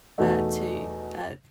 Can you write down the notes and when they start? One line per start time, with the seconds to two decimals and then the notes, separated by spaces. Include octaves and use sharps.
0.18 E2 B2 A3 D#4 F#4